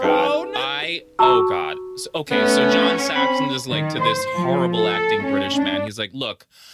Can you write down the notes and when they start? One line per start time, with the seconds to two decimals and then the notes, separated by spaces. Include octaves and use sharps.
0.03 C#4 D#4 G#4 B4 D#5 D6
1.19 F#4 A5 A#5 C#6 D6 E6
2.31 A3 B3 C#4
3.16 C4 B5
3.70 D#3
4.00 C5
4.34 F3
4.75 A4
5.23 C#4
5.57 D4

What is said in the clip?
god. I oh god. So, okay, so John Saxon is like to this horrible acting British man. He's like, "Look,